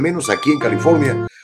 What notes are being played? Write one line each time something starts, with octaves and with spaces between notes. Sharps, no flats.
D6
A2 F#3 F4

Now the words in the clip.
menos aquí en California,